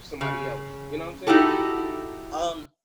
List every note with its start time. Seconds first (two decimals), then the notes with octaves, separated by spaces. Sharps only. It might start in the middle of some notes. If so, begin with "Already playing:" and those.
0.21 C#3
1.27 D#4 E4 F#4 G4 A4